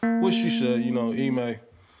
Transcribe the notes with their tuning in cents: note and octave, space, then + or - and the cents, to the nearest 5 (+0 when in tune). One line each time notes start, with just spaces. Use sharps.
A#3 -25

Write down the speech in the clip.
which she should. You know, Ime,